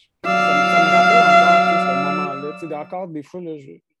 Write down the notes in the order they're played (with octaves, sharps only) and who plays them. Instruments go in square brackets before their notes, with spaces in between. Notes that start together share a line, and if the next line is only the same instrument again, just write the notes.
[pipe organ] F#3 D5 E6 [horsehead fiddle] F5